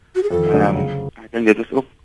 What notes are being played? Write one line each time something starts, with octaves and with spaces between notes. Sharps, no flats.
F#4
G#4
F2 A4
D3 F#3 A3
C#3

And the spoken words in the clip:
Mhm. Ehm um, ek dink dit is ook